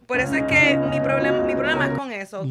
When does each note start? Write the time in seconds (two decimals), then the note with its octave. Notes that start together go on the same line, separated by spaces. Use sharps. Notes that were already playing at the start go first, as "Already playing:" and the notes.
0.14 C#2 C#4
0.32 C#3 D#4
0.50 C#3 C#4
0.62 D#4
0.67 B3 C#4
0.84 C#2 D#4
1.02 B3 C#4 F4
1.20 C#3 D#4 F#4
1.38 C#2
1.56 B3
1.73 C#3 A#4 C#5